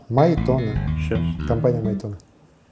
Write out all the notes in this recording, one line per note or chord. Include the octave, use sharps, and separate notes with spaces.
C3
A1
C3
G1
D#2
E2
D2
D#3
G3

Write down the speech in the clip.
Майтона. Сейчас. Компания Майтона.